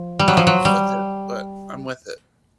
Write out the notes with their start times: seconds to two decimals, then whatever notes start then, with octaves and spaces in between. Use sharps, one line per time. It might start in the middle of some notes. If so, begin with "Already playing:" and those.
Already playing: F3
0.19 G3
0.28 F#3
0.37 F3
0.47 F#3
0.65 G3